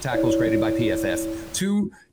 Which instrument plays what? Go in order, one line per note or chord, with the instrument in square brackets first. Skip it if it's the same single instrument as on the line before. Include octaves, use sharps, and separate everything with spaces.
[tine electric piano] E4 C#5 D5